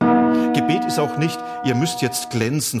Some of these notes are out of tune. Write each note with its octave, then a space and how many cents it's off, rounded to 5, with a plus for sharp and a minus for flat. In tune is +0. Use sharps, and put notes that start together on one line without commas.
B3 -40 D#4 +35 B4 -40